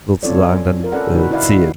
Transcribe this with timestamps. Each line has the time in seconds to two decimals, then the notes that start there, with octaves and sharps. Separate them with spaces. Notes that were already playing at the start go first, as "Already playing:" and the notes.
0.23 C4 C#4 F4 A4 C#5 D5
0.80 F4 A#4
0.92 C#4 A4 B4 D5 F#5
1.13 B2 D3 D#4 F#4 B4
1.31 E4 B4 D5 D#5 F5 F#5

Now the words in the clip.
sozusagen dann äh, zählt,